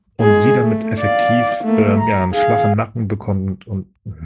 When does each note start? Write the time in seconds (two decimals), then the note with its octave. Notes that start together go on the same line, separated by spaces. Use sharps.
0.20 G#3 G#4
0.62 A3
0.99 D5 F5
1.64 A3 A#3
2.00 A#5
2.32 G#4 F5